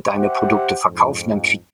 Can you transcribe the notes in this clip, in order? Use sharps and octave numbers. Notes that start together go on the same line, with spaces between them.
G4 C5 E5 F#5
F2 G#2